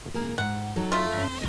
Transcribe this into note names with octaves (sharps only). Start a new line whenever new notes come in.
A#3 G#4 A#4
G#2 F#5
F#3 D#4 A4
A3 F4
G2 C#4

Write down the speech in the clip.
Populi.